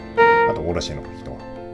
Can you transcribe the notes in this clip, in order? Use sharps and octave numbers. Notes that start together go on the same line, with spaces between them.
A#4